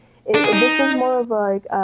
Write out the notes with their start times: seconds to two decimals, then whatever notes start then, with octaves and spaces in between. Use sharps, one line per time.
0.35 D4
0.44 G#4
0.53 D#4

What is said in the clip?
It, it, this one's more of a,